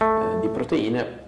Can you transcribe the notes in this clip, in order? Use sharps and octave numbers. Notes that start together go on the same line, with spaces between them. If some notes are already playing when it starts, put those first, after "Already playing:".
A3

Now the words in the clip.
eh, di proteine